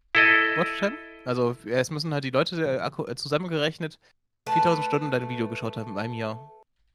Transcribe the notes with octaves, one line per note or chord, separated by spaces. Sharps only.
E4 A4 D#5
A3 B4 A5